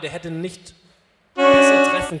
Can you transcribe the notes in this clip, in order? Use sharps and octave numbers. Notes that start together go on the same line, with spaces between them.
C#4 D4 F#4